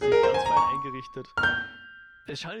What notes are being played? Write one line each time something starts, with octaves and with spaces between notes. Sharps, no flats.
G#4
A#4
C5
G#5
A#5
C#6
F6
G6